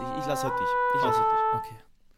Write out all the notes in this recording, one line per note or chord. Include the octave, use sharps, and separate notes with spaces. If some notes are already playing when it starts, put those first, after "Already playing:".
Already playing: C4
B4
A4